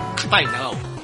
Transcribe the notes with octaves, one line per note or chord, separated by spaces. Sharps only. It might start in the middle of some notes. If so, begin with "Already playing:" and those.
Already playing: A2 F#3 F#5 B5
E6 A6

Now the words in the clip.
硬い縄を、